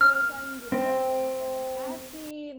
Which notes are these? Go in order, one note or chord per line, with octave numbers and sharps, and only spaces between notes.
F6
C4